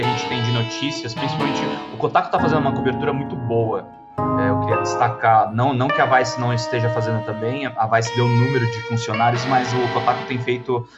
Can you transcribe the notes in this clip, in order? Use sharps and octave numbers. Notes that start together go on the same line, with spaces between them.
A4 A#4 F#5
E4
G2 D#3 A5
D3 A3 C4 D#4 E4
F2 A#2 C#3 F5 G#5 A#5
G#1 C3 G#3
F3 D#4 C5 D6 E7
D#4 D5
A#4
C#5 D5
G#3 A3 F#4 A#4 E5
G4 G5 B5